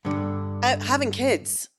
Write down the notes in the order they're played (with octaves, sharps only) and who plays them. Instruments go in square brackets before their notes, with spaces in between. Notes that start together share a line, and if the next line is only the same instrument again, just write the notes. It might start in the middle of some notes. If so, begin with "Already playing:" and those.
[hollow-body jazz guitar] G2 D3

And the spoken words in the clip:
Uh, having kids.